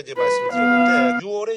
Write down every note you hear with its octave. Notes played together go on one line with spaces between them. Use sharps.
B4
B3 F5